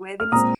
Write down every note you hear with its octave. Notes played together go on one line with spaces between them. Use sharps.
F6
A#2 G#3 C4 A#5 D#6